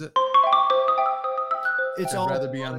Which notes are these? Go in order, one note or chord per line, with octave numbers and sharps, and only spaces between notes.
C5 C6
C#6
E5 G5
D6
C5 D6
D#6
E5 G5
E6
C5 D#6
D#6
E5 G5 E6
F#6
C5
E5 G5
C5